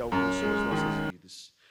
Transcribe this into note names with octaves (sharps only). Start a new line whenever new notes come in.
F#2
G#3
D#3